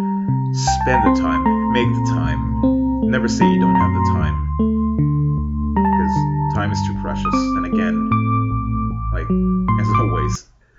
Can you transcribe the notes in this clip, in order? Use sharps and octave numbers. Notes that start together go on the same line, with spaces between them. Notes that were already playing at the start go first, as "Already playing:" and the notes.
Already playing: G3 A#5
C3
C2 G5
A5
A#5
C4 C6
C6
A3 A#5
A#2
C2
C4
A3
F#3 A#5
A#5
F#2 C6
D2
A3
D3
D2
G3 A#5
A5
A#5
D3
G2
G1
D#6
C4 D6
A3
A2 D6
A#1
A1
F#3
A2 C6
D6
A1